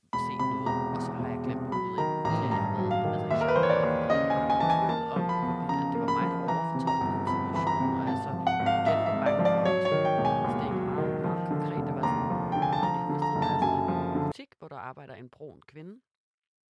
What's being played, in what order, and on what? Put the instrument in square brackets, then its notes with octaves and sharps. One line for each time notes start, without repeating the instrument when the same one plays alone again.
[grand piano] E1 B5
C3 B5
E1 A#5
E2
E1
C3
F#3 B5
D#3 A#5
A1 A#5
G2 A#5
F#3
F5
D#3
D#2 E5
A#4
B4
E3 C5
C#5
D5
D#2
C#3 D#5
G#5
D#2
G#5
E3 A5
G#5
A#3 A5
F3
B5
E2
C#3 A#5
A#3
B5
F3
E3 A#5
C3
A#5
G1
F2 B5
E3 B5
A#5
C3
G#1 A5
F3
F#5
G#1
F5
G#2 E5
E5
G#1
D5
F3
D5
F#3 C#5
C#5
D#3
G5
E1
G#5
D#2
F#3
D#3
F3
D3
F1
D#2 A#5
F3
D3 G5
G#5
A5
F3 A#5
D3
A#5
F#1
A5
F#2 G#5
F3
D3